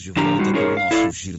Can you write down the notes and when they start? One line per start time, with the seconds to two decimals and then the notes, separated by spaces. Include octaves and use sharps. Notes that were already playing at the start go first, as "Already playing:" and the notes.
0.17 D3 F3 D4 G4 A#5
0.39 G3 D#4 F4 F#4
0.53 C#4 D#4 F4 G#4 A#4 C#5
0.77 F5
0.91 E4 A4 D5 D#5 F5